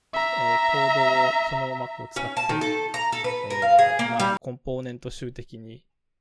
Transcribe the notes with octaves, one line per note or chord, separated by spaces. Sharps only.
E5 A#5
C#4
A5
D#3
A4
A#5
A4
B4
A#4
F5
G#4
A#3
G3